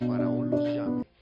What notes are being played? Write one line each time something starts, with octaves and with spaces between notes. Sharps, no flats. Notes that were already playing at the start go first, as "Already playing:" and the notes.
Already playing: B2 D4
D4
D4
B3